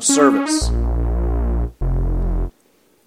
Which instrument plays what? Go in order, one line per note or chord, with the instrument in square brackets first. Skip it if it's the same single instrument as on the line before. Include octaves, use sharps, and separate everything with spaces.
[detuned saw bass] C#4
D#4
A#1
F1